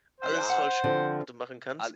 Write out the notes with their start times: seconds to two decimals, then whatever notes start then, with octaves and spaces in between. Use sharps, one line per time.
0.20 C5
0.50 F#5
0.84 D3 F3 C4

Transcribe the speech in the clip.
Alles ja. falsch gemacht, was du machen kannst.